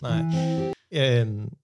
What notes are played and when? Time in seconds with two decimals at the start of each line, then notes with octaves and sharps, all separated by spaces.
0.08 E3
0.33 C4
0.58 G4